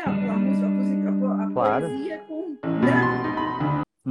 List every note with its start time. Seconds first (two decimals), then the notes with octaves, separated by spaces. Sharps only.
0.06 G3 D4 D#4
1.64 G#4
2.63 A1
2.82 B2
3.02 C6
3.24 D#4
3.37 B5
3.60 D2